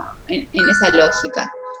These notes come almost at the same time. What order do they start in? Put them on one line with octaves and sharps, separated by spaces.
F#6 F6 A6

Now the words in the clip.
en, esa lógica.